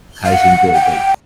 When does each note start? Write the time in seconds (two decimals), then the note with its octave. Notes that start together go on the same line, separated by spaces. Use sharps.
0.25 F5
0.33 F#5
0.74 G5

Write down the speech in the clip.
开心过一辈子。